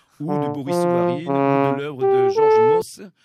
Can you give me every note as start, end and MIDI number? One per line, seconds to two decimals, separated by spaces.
0.29 0.53 50
0.68 1.14 53
1.28 1.75 49
2.02 2.29 67
2.37 2.79 69